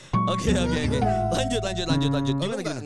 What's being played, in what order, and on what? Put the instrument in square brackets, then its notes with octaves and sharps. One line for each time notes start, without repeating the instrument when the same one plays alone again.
[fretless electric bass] A#2 F#3 G#3 [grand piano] C#6
[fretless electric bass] D2 F3 F#3 [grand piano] B2
[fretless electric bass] D2 G#2 C3
[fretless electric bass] G#1 A2 G#3 [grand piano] E5 F#5
[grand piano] C#3